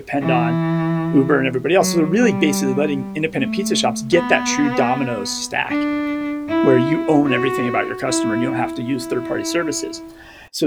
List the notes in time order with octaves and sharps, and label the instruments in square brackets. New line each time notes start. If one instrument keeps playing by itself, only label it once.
[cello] E3
F#3
G3
A3
B3
D4
E4
F#4
E4
E4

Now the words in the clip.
depend on Uber and everybody else. So they're really basically letting independent pizza shops get that true Domino's stack where you own everything about your customer and you don't have to use third party services. So